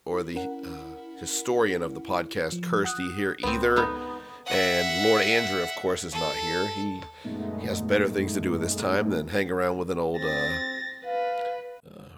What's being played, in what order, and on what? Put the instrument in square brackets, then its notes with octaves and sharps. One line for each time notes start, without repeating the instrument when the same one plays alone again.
[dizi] E4
[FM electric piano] C#4 A#4 F#5
F3
[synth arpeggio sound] F#5 D#6 F#6
[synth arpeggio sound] C#2 A#4 B4 [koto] B3 C4
[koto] B3 D#4 [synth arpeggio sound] A4
[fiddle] E5 F#5
A4
[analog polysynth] F#2 A#2 G#3 A3 B3 D#4
[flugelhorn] C4 [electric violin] A6 A#6
[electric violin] B4 [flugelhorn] F5